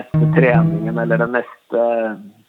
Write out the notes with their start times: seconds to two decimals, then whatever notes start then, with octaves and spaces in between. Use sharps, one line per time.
0.14 D#3
0.34 E3
0.54 E3